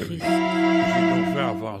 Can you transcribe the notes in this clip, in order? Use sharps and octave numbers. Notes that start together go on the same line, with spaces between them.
F#3 E4 F5